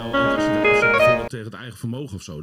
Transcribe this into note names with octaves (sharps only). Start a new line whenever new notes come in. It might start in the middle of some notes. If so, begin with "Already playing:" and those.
Already playing: A#2
C#4
G#3
D#4
A#2 G#4
A#4
C#5
A#2 D#5